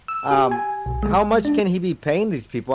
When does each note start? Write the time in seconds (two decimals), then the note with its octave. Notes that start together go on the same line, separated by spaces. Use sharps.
0.08 E6
0.31 G4
0.51 G#5
0.86 B1
1.03 G#3
1.45 D4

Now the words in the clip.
Um, how much can he be paying these people?